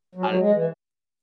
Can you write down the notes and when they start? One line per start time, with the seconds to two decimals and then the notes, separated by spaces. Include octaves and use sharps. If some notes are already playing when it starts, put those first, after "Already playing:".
0.15 F#3
0.26 F#3
0.38 G#3
0.52 E3